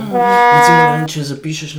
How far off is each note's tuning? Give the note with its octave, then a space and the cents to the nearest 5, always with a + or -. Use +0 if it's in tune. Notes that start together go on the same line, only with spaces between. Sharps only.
B3 -45